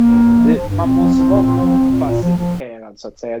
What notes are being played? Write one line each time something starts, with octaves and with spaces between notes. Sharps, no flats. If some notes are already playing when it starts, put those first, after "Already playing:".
Already playing: A#3
G2
G2
F3
F3
G2
A#2 C4
F3
F3
A#2
A#2
F3
F3
A#2
A#2
F3
F3